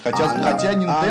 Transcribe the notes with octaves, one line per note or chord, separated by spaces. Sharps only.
C3 A#5
G#5
G3 A#3 D#4 G5
F5
C3 D#5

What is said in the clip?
Хотя, она- хотя Nintendo...